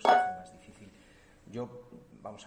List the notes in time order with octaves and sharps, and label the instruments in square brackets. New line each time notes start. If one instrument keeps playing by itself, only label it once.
[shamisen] C#5 F#5